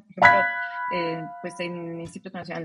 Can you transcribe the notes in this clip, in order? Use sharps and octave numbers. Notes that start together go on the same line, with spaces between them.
F5 B5 F#6 G#6 B6